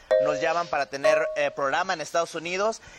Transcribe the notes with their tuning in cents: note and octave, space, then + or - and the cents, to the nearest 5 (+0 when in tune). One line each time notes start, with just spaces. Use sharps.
C5 +0 D#5 +0
D#5 +0 C#6 +0